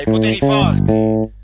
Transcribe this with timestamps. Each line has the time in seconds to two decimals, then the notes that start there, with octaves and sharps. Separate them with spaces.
0.07 A2
0.42 C#3
0.62 G1
0.88 A2